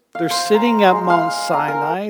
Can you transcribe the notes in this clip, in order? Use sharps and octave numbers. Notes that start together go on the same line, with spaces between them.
F5
C5
A#5
G#3
F5
A#5
A#4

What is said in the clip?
They're sitting at Mount Sinai.